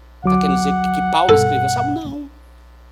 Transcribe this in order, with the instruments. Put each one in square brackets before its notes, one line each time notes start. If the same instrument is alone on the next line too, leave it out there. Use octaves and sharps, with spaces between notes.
[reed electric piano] D2 F#3 D6 [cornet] F#5
[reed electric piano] G2 B2 [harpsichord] A4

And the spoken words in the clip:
está querendo dizer que, que Paulo escreveu o salmo? Não.